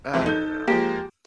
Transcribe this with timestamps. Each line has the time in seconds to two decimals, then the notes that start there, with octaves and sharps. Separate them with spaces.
0.13 F2 G#2 E3
0.26 D#4 A4 G6
0.68 F3 G#3 A#3 G4